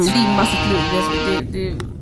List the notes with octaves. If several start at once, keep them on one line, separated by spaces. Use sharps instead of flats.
C3
C#3
D#3
D#3
D#3